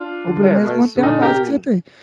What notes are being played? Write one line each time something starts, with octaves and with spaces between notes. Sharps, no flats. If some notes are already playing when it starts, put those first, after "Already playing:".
Already playing: D4 F4
D3
A3
A#2 D#4
G4 A#4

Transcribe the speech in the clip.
Ou pelo é, menos manter o... a base que você tem.